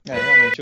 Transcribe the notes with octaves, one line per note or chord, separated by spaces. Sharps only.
B4